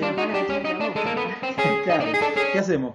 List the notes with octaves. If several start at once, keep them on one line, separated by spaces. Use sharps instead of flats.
D4 F4
D#4 F#4
D4 G4
C#4
D#4
D4
G#3 A4
A#3
B3
C4
C#4 G#4
D#4
D4
D#4
G#4
D4 A4
C#4 G#4